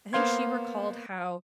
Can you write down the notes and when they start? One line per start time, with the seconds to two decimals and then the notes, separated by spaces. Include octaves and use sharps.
0.13 A#3 B3 C5 F5 C6 G#6